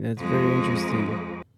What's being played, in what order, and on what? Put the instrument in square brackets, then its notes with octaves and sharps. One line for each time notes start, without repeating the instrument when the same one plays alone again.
[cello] F2 G#3